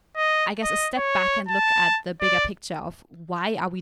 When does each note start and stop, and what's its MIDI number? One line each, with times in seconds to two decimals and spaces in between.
0.16 0.46 75
0.63 0.88 75
0.98 1.39 73
1.48 1.99 81
2.21 2.45 74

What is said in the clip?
I guess a step back and look at the bigger picture of why are we